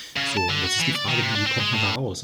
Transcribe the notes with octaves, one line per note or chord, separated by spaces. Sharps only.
C#3
A5
D3
F#4
E3
D5
D#3
C3
D4
C4
G#3
A2